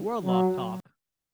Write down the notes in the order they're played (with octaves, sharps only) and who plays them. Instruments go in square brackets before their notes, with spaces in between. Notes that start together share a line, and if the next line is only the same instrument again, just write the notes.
[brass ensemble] F#3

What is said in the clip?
warlock talk.